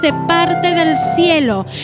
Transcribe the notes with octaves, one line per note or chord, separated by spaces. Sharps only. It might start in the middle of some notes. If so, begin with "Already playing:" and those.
Already playing: F6
A5
F#5
F5
F5
F#5
F5
D#5